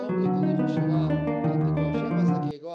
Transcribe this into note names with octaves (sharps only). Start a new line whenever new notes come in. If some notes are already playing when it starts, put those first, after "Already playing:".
Already playing: B3
F#3
D3
D#4
B3
D#3
D#2
D4
A#3
D#3
D#2
D4
A#3
F3
D3